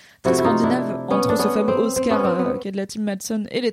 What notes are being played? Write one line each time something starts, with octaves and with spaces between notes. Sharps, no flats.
C3 F3 A3 E4 F#4
E4
D#4 F4
D4 E4
B3 C#4
D4
B3 C#4
C4
C4
B3 C#4
C4
B3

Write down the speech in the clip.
très scandinave entre ce fameux Oscar euh, qui est de la team Madsen et les